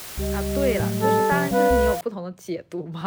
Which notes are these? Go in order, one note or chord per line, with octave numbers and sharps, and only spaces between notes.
C#2 G3 G4 D#5
A2 F#3 A3
A4
C3 F3
G3 C4 B4 F5
C2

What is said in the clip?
啊，对了，就是当然就是你有不同的解读嘛。